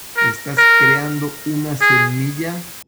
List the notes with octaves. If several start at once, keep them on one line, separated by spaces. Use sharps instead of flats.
A#4
A#4
G#4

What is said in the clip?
estás creando una semilla